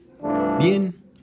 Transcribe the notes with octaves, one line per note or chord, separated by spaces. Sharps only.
C2 G2 E3 F3 A3 D4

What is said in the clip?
Bien,